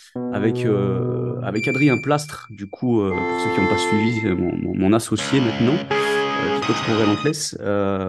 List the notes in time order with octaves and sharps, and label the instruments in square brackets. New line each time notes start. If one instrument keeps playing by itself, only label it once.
[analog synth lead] B2
D7
[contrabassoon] F2 [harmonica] A4 [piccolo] C7
[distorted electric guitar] C#2
[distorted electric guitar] C#2 C#3 [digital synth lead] G#4
[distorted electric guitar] G#2 C3 [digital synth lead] D#6
[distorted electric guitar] D2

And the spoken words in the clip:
avec, euh, avec Adrien Plastre, du coup, euh, pour ceux qui n'ont pas suivi, mon, mon, associé maintenant, qui coach pour Relentless.